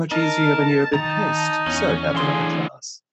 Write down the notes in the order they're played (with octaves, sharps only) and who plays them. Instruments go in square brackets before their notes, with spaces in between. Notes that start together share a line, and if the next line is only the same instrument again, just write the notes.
[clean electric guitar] D#4 [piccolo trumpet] A#4 [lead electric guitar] A5
[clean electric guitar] D#3 A#5 [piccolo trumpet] D#4
[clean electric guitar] E2 [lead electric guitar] C#4
[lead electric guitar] A2 D3 [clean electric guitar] E3 C6 [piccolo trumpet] G#4